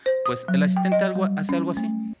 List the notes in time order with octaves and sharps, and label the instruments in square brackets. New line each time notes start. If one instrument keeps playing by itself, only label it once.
[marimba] C5
D#6
F#3
G5
D#5
G3
C#4
A3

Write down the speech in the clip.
pues el asistente algo, hace algo así,